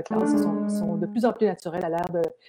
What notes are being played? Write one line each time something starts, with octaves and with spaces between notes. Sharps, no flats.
A3
D4
G#3
G#3
G#3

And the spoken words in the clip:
classe qui sont, qui sont de plus en plus naturelles à l'ère de,